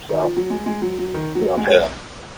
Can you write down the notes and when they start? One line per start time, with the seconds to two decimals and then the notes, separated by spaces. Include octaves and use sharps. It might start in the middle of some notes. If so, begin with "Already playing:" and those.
0.09 D#3
0.22 F3
0.37 F#3
0.50 G#3
0.66 G#3
0.82 F#3
0.99 F#3
1.14 D#3
1.35 F#3
1.57 G#3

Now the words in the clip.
So, you know, what I'm saying.